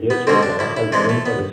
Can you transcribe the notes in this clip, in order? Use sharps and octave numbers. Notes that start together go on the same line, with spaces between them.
B3
B2 G#3 C4
D4
D2 E4
E4
C3 E3 G#3 D4
A3
B3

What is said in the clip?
18 y la baja el 30 del